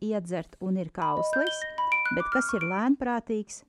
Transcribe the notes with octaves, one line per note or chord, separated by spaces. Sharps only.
B5
D#5
G6
G7
A#6
B5
D7
F#6
D6
F6
C#6
D7